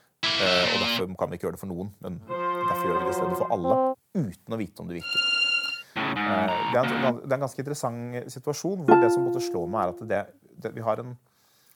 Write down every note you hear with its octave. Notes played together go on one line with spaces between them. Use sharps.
A#3 E4
F#4 E5
A#2
F3 C5
F#3
C4
F6
A2 C#3
G#2
A2 A#5
A#3 F#4
F4 A5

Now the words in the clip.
Eh, og Derfor kan vi ikke gjøre det for noen, men derfor gjør vi det i stedet for alle. Uten å vite om det virker. Eh, Det er, en, det er en ganske interessant situasjon hvor det som en slår meg, er at det, det, vi, har en,